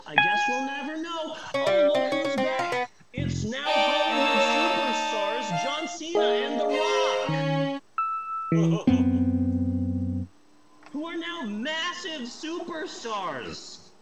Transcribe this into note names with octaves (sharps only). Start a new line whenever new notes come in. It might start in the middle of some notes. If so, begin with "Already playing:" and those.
G#5
C#4
G3
C4
C#4
C#4
C4
F4
B3
F1
D#4 D5 G5 A5
A#3 C#5 E6
D5
F5
A#3 G#4 D#5 F5
C5 A#5
D#3 C#4
E6
E3
F#2 B3 C4